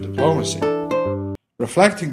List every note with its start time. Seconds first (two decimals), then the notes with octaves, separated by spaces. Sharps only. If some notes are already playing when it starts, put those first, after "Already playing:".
Already playing: G2
0.18 E3 G4
0.62 D4 A4
0.91 C5
1.06 G2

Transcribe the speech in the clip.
diplomacy. Reflecting